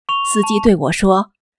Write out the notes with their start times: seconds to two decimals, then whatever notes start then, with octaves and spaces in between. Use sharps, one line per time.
0.09 C#6 F7
0.43 A5